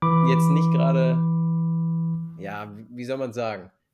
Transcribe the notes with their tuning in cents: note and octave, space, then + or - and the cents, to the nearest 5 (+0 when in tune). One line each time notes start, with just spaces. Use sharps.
E3 +0 B5 +0 D6 +0